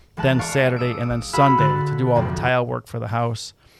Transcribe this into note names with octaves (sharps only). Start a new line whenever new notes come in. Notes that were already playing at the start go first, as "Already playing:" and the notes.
E1 G#3 A5 F#6
D5 F5 C#6
D#6 E6 D7
F#4 G#4 F5 B5 D#6 E6
D3 F#6 A6
B1 F2 C3